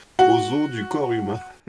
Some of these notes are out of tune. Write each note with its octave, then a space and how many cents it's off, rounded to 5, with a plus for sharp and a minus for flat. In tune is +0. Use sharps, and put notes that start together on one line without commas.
F#4 -5